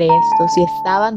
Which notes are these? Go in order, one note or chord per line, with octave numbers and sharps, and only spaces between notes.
A#5
A5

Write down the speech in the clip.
esto, si estaban